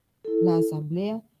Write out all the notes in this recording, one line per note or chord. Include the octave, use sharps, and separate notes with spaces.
E4 A4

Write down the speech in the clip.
La asamblea